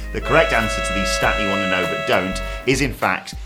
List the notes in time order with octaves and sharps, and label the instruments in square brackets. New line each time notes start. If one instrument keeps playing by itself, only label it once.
[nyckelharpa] C#5 E5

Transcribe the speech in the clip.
The correct answer to the stat you want to know but don't is, in fact,